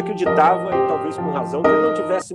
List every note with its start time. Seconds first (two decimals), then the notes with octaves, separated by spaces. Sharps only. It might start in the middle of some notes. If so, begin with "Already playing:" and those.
Already playing: F3 G4
0.26 F3 A#4 D#5
0.72 C4 G4 C5
1.18 F3
1.64 D#4 A#4 D#5